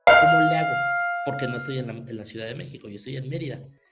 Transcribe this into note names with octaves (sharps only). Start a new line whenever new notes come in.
F5 F6